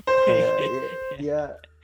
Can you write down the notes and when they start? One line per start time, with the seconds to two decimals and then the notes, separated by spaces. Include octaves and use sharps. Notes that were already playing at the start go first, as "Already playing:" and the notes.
0.07 C5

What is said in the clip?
Kayak ya, ya